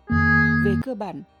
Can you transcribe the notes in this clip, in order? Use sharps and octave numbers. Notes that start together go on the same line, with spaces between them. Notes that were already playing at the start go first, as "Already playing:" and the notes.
F2 D#3 A#3 G#4